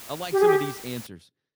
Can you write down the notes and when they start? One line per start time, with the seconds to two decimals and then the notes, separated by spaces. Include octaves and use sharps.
0.32 G4
0.41 G#4
0.47 G4